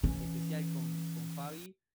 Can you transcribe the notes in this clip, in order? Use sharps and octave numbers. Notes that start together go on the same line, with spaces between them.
E3 C#4